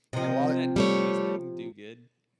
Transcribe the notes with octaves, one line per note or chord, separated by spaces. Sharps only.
C3 F3 D#5
G3 A3 C#5